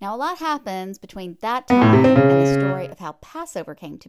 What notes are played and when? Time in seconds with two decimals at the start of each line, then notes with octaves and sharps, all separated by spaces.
1.70 B3
1.81 A2
1.93 C3
2.04 C4
2.16 C#3